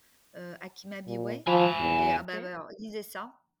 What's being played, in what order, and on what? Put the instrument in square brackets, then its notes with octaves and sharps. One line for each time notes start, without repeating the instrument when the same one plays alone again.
[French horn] A#2
[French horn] F3 [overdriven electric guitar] G#5 B5
[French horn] E2